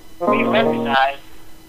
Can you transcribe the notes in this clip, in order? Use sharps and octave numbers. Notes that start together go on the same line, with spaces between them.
F3
A#2 G#3 A#3 C#4
F3
C#3
D#3